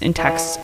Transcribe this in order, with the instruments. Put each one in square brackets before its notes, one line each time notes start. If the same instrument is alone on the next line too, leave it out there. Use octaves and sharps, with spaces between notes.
[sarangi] E3